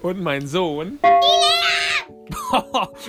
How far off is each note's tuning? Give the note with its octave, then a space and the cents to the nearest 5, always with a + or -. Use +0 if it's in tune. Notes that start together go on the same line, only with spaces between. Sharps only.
G4 +0 F5 -10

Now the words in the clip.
und meinen Sohn. Ilea!